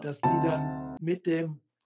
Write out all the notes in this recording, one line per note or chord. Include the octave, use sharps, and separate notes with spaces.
D2 C3 F#3 C4 D#4 A5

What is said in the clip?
dass die dann mit dem